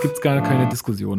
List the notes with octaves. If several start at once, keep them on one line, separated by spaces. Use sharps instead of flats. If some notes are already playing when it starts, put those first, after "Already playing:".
Already playing: B4
A2 F3 A3 D4